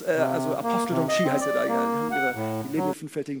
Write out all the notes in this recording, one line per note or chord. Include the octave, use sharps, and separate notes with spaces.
C3
A#3
C3
D#5
C4
D5
A#3
F#5
A2
F#3